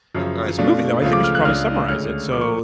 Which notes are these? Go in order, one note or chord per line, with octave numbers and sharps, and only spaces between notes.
F#2 C#3 F3
B2 A3 D4 F4
C#2 C#3 F3 A3 F4
D6
F6
F#6
C#2 C#3 G#3 D4 F4 F6
D2 D3 G#3 C#4 F6
A2 F3 A3 D6
C#6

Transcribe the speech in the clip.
Oh, this movie though i think we should probably summarize it so